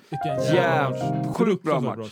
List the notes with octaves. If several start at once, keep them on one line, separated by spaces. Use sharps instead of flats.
G5
F5
D#5
C3 G3 C5
A#4
C5
D#5
C3 D#3 G3 F5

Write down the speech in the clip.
Vilken Jäv- jävla match. sjukt bra match.